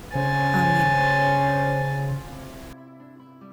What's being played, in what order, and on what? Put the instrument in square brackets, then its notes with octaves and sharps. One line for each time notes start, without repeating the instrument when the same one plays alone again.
[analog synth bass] C#3 [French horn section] C#4 C5 [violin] G#5 A6